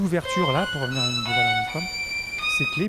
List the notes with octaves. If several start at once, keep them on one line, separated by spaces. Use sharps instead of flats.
C5
F#6
E6
F#5
D7
D#6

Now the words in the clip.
ouverture-là, pour revenir à une des valeurs de Scrum, c'est clé